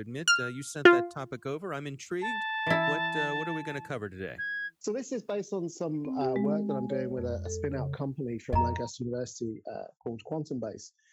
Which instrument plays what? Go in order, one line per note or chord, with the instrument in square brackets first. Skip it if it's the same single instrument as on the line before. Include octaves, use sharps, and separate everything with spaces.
[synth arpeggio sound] F6
F4
[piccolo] A5
[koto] E3 E4
[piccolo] G#6
[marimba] C4
G4
G#3
G#5
C#5
F2
A4
C#3
[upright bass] F2 [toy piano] D#5 A#5